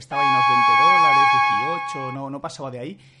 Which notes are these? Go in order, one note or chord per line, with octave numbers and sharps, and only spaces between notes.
G#5 C#6